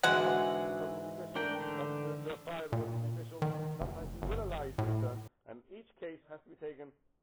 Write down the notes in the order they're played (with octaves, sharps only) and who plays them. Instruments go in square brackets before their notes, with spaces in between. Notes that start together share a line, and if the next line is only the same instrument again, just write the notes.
[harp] G#2 E3 [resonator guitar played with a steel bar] D3 F#4 G#4 [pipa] G#3 F#5
[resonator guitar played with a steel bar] A3 A#4 [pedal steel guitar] D4 G5
[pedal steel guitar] D3
[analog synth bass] A#2
D#3
F1
G1
A2